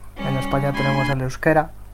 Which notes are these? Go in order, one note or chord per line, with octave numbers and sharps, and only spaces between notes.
G3 C#4
D2 G#5 B5 C6